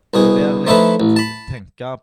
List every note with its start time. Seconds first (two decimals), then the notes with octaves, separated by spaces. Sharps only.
0.14 C2 B2 G#4
0.67 F3 A3 D#4 E4 A4 B4
1.00 A1
1.16 A5 B5